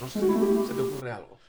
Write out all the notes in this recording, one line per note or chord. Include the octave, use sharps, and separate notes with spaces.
G#3
F#4
E4
A3
G4